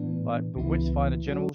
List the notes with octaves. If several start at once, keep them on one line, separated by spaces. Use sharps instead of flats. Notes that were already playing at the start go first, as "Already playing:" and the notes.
Already playing: A2 E3 B3 D4
C#2 C#3 E3 B3 E4
F#3 C#4 F#4